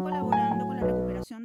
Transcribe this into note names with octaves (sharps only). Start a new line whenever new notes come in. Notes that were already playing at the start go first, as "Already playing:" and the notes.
Already playing: F#3
A5
A2
G#5
F#3 G#5
B1 B4